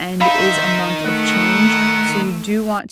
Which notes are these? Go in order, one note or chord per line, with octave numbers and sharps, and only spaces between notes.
D#3 D#4 C5 E5 F5 B5
A3 B3 F#5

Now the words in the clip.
end, is a month of change. So you do want